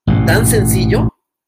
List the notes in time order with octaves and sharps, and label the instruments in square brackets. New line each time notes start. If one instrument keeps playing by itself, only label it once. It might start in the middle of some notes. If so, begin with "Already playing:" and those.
[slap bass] A1 G#2 B2